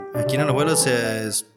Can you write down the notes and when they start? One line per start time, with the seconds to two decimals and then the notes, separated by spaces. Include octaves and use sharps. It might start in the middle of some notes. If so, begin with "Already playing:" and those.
Already playing: G4
0.15 B2 D4
0.26 C3
0.37 D3 G3
0.49 C3
0.59 E3 A4
0.81 C4
1.03 E5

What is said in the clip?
aquí en Alajuela, se,